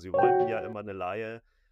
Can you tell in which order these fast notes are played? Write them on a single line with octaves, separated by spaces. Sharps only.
C#5 G5 F#4